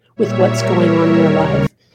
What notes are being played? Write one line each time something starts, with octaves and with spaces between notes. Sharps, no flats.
A#2 G3 C#5 E5
A#4 C#5
D#2 C#3 G3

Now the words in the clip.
with what's going on in their life.